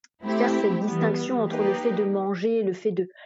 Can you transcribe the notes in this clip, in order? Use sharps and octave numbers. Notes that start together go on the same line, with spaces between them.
A3 C4 E4 G4
E3 G3 B3
A#3 D#4 G4 B4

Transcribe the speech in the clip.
faire cette distinction entre le fait de manger le fait de